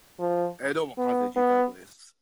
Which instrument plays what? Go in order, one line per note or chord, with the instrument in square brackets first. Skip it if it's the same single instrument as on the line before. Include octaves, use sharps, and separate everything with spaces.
[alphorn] F3
B3
B3